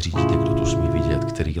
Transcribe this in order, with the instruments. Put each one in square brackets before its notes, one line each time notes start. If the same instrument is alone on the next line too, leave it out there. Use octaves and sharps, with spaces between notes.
[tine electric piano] A2 C#3 F4 [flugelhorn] E4